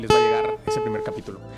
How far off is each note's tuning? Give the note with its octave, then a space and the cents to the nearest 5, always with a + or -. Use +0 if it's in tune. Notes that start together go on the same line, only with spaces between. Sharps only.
A4 -35
A4 -35